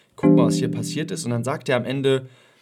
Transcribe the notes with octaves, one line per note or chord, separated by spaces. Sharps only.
E3 G3 B3 D4 G4 C5